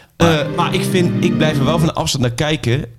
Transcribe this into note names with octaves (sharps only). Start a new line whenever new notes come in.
C3 D#3 G3 D4 C5
C3 D#3 G3 D5
A#2 G3 D4 D#5
D3 F3 A#3 D4 D#5
D#2 D3 G3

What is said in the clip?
eh, maar ik vind, ik blijf er wel van de afstand naar kijken.